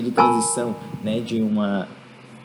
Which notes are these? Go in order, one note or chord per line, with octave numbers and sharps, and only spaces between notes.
A#4 G#5 A5 B5 C#6 E6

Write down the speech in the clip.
de transição né, de, uma,